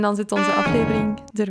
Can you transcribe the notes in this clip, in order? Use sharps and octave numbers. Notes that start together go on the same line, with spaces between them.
D4
F#1 E2 D3 C#4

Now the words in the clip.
dan zit onze aflevering er